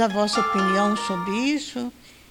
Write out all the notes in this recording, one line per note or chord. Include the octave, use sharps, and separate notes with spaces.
G#5
A4 F5 G5 D6
F4 D5
A#4 D5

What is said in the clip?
a vossa opinião sobre isso?